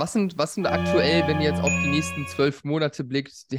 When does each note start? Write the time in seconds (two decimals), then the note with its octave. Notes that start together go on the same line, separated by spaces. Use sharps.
0.62 F2 F4 D5 G#5
1.67 C#5 D#7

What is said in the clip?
Was sind, was sind aktuell, wenn ihr jetzt auf die nächsten zwölf Monate blickt, die